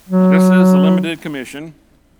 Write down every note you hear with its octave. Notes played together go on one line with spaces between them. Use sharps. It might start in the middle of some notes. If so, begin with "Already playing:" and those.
F#3